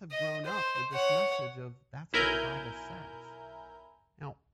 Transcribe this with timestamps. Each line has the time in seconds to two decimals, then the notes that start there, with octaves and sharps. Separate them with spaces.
0.11 D#5
0.46 C5
0.94 C#5 F#5
2.13 B1 E4 A#4 G#5 G6